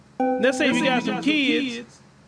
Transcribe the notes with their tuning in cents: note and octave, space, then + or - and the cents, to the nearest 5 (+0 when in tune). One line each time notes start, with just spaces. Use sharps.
C4 -20 B4 +40 G5 +0
F3 +0 G#3 +0 E4 -25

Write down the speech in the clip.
Let's say if you got some kids,